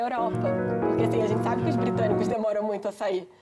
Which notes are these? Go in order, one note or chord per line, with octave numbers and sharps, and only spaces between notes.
F#3 D#4
A#2
F#3 C#5
B4
A#2 A#4
F#3 E4 G#4
A#2
F#3
A#2
F#3
A#2
F#3
A#2
F#3 D#4 F#4